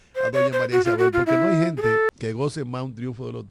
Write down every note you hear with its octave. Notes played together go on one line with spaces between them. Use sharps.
C5
C#5
C5
F#4
F4
F#4
F4
E4
G#4
A4